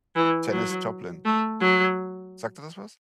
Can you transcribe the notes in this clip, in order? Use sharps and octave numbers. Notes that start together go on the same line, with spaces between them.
E3
F#3
A3
F#3